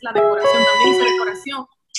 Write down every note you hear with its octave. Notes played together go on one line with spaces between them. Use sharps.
G#4 E5
C#5 B5
F#4